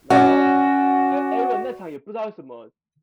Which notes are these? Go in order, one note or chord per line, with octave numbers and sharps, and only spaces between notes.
C#4 F#4 D5